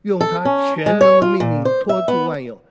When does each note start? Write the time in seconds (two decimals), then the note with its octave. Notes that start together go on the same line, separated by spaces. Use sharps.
0.20 A4
0.45 C#4
0.86 G#3
1.01 C#5
1.22 F4
1.40 A#2
1.65 C5
1.89 E5
2.08 B3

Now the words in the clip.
用他全能的命令托住万有。